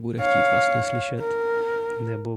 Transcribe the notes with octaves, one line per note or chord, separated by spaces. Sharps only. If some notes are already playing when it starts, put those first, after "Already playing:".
C#5 F5
A#4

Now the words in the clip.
bude chtít vlastně slyšet, nebo